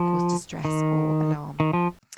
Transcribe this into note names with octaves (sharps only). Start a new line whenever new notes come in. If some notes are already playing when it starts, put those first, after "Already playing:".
Already playing: F3
D#3
D#3
F3